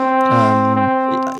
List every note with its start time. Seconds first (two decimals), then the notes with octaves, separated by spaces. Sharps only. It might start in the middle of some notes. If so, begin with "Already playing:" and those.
Already playing: C4
0.76 C4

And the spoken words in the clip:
Ähm,